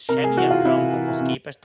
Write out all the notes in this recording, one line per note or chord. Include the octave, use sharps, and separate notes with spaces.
C3 A#4
G#4
E3 F#4
F4
C3 E4
E3
C3